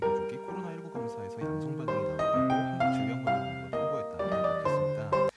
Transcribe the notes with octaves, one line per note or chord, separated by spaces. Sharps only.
G3 A#4
G3
A#3
D#3
G3 C5
D#5
C3
G5
C3 F5
G3 F5
A#3 D#5
G3 D5
D#5
D5
D3 C5
G3 C5